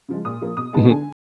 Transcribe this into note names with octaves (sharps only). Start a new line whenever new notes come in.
C#3 F3 G#3
A#2 D#6
F3 A#3
B2 D#6
G#3 B3 D#4 A5
D3 G#5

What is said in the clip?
Mhm.